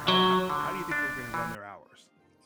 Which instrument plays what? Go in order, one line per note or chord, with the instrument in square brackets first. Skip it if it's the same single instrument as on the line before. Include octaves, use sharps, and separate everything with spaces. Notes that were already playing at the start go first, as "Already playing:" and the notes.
Already playing: [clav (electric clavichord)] D3
[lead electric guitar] F#3 [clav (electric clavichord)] E4
[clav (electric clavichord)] D3
D4
E3